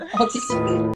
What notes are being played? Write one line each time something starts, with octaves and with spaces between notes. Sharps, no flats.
D#6
D#2 A2 F4 B4